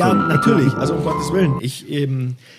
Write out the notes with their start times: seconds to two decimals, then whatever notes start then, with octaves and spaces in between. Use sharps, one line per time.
0.01 D6
0.08 A1 A2 G3 B3 E6
0.20 F6
0.31 E6
0.42 D6
0.76 E1 D2 D3 F3 A3
1.06 B5
1.11 C6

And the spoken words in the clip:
Ja, natürlich. Also um Gottes Willen. Ich, ähm,